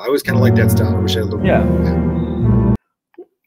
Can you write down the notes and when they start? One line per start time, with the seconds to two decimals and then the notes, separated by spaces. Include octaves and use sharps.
0.25 F#2 A2 F#3 A3 A#3
1.36 D#2 B2 E3 F3 G3 A#3
2.39 B1 A#2 E3 G3 A3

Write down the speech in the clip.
I always kind of like that style. I wish I had a little yeah. bit more of that.